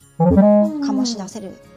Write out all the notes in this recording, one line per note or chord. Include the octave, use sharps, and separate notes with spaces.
E3
F3
F2
G3
G#3